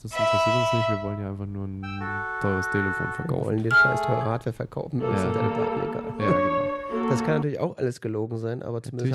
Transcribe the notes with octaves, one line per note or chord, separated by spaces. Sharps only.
E5 B5
G5 E6
F#4 A4
A3 G#4 F6
G3 A#3 A4
D4 C#5
A#3 F#4 A4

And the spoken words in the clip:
Das interessiert uns nicht. Wir wollen ja einfach nur ein teures Telefon Wir verkaufen. wollen dir scheiß teure Hardware verkaufen, uns Ja. sind deine Daten egal. Ja, genau. Das kann natürlich auch alles gelogen sein, aber zumindest Natürlich.